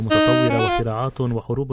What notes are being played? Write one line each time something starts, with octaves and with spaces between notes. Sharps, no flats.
D#4
C#4
F#4
F4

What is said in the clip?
متطورة وصراعات وحروب